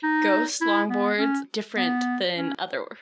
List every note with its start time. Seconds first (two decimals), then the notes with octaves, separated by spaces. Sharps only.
0.03 D#4
0.61 E4
0.90 B3
1.19 C#4
1.77 B3
2.36 C#4